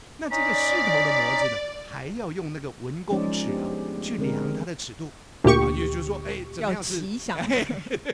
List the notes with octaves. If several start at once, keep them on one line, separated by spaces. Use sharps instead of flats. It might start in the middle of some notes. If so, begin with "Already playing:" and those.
C#4 D#4 D5 A#5 B5
F3 G#3 C#4 D#4 C5 D5
B3 D4 G4 C5
G#4
A3
D3 G#3 C4 D4 G#4 A#4
D2 A#2 G4 C#6